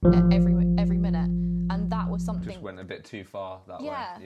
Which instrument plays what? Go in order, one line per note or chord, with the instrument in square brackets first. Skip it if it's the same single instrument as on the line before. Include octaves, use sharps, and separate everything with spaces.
[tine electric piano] A1 F3